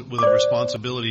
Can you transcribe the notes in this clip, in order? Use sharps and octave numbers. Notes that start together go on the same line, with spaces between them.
C5 D5 D6